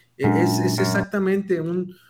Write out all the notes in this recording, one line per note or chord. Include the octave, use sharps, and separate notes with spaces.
F#2 A#2 G#3 D4
F#2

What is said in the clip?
E, es, exactamente un,